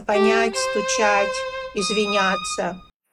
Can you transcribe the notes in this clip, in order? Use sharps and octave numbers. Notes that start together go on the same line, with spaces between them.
G4
C5
D#6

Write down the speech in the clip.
понять, стучать, извиняться.